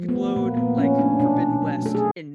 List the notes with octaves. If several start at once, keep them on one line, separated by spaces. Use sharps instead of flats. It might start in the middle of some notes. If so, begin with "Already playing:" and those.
Already playing: F3
B3
A3
A#2 A#3
A#2 B3
F3 C#4
A3 D4
B2 D4
B2
F#3
A3 A4
G#4